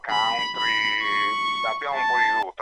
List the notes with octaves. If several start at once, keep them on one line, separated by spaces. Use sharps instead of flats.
B5
B5
C#6
A5